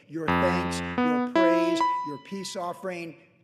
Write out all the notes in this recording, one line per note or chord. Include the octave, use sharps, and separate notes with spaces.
F2
B3
E4
B5